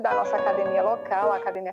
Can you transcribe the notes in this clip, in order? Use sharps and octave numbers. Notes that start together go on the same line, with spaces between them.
B4
C#5
C#5
D5
C#5
A#4